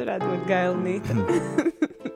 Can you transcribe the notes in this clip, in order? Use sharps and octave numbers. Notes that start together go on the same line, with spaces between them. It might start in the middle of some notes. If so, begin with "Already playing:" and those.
C3 D#3 F#3 G#4
A2 F3
A#4
C#3 E3 G3 A4